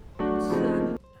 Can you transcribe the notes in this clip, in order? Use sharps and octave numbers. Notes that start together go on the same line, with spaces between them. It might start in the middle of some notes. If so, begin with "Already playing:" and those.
F#3 A3 D4 F#4
C#3 F3 A3 C4 D#4
A#3